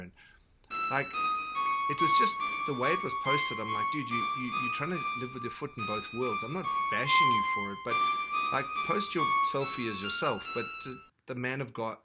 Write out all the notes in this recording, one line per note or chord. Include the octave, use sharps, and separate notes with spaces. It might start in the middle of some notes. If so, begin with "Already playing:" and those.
E6
D#6
C#6
C#6
D6
C#6
C6
C#6
D6
D#6
D6
D#6
D6
C#6
C6
D6
D#6
D6
C#6
E6
F6
E6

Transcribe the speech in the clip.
And like, it was just the way it was posted. I'm like, dude, you, you, you're trying to live with your foot in both worlds. I'm not bashing you for it, but like, post your selfie as yourself, but the man of God.